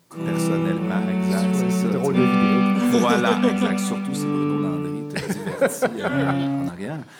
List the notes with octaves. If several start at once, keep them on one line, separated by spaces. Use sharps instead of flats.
E3 G3
F#3 A3
G3 B3
G3 B3
D3
C#3